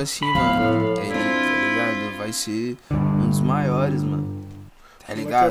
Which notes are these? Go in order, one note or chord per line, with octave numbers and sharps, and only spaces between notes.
B5
F3 B3 F5
A2
C4 D4 E4 F4
G2 D3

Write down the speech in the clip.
assim, mano, ele, tá ligado? Vai ser um dos maiores, mano. Tá Moleque ligado?